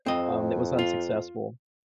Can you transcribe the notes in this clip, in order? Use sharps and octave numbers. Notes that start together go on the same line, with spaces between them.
F2 C4 D#5
F4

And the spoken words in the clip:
um, that was unsuccessful,